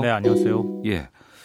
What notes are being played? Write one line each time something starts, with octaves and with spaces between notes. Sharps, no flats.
G3 D#4 F4 F#4 B4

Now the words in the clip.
네, 안녕하세요. 예.